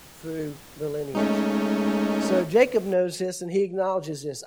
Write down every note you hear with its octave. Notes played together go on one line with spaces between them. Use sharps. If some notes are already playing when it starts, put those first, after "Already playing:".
G#3 A3 C#4 D#4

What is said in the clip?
through the lineage. So Jacob knows this and he acknowledges this.